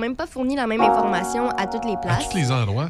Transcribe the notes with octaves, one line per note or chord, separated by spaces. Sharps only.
F#3 A#3 C#4 F#4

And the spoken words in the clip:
même pas fourni la même information à toutes les À places. tous les endroits.